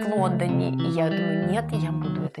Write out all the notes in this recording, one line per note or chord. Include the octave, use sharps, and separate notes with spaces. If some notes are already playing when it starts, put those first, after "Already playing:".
Already playing: A3
C#2
C3
E3
G3
D#2
D#3
F#3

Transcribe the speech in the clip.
в Лондоне. И я думаю, нет, я буду это